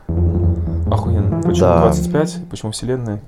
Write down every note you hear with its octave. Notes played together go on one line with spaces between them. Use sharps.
E2
F2
E2
F2
E2
E2
G#2
F2
G#2
E3
F3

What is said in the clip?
Охуенно. Почему да. 25? Почему Вселенная?